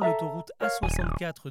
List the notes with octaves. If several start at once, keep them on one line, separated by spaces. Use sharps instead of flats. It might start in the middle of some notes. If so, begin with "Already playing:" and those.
A4 E5 A#5
A#4 C#5 F5
D#1 G#5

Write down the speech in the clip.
L'autoroute A64